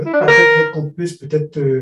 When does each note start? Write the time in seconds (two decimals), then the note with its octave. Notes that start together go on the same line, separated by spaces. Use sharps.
0.06 E4
0.13 D4
0.20 F#3
0.28 A#4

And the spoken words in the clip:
après, peut-être qu'on puisse peut-être